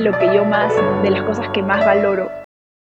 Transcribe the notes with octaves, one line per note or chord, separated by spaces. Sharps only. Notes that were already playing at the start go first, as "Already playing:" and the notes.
Already playing: B1 B2 F#3
D5
E5
D5
D5
B4
A4
G1 G2 F#3 C#5
D5
E5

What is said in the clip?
Lo que yo más, de las cosas que más valoro,